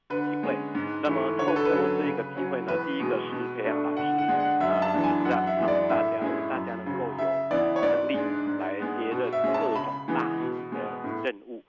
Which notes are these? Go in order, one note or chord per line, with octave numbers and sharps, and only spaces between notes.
D3 B4
G#3 C#4
G#2
E3 A3
D3 C#5
B4
A4
B4
F#3 C#4
C#3
F#3 C#4
E2 B4
B2 G#3
B2
A3 D4
D3 F#5
F#5
G#3 D4
F#5
F#2 E5
A5
E3 G#3 D4
G#5
F#2 F#5
E5
E3 G#3
D5
A2 E5
G#3 C#4 E4
F#2
C#3 F#3
C#3 E5
E3 B3 E4 D5
C#5
G#2 D5
G#3 D4
G#2
G#3 B3
B2
E5
G#3 C#4
A5
C#3 B5
E3 G#3 B3
B2
G#3 B3
A2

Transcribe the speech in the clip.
机会。那么透过这个机会呢，第一个是培养老师，那就是让他们大家，我们大家能够有能力来接任各种大型的任务。